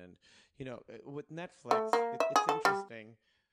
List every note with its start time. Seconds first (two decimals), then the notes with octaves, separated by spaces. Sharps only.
1.71 A3
1.93 A#3
2.20 E5
2.36 G#4
2.49 A4
2.65 G3